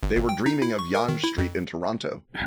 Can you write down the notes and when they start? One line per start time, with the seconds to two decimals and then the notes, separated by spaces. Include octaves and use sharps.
0.03 G1
0.16 G1
0.29 G5
0.46 D#4
0.62 E4
0.79 C#6
0.95 A#4
1.09 D#3
1.24 E4
1.38 F2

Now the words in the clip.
They were dreaming of Yonge Street in Toronto.